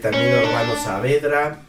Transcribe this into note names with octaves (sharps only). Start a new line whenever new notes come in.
C#4
D4